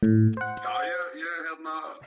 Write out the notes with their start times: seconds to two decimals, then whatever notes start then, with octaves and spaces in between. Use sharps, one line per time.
0.03 A2
0.37 C5 F#5